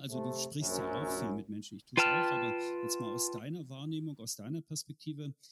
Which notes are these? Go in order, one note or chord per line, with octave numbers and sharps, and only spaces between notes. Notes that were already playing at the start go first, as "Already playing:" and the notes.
C3 A3
A#1 F#2
F4 B4 G5 A5 F6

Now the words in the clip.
Also du sprichst ja auch viel mit Menschen, ich tue es auch, aber jetzt mal aus deiner Wahrnehmung, aus deiner Perspektive,